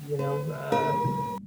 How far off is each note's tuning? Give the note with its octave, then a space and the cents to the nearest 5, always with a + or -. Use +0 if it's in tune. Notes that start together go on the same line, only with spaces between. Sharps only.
B4 +45
B4 -45